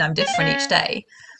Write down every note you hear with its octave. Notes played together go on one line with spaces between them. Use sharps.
C#5
G5
F5
C#4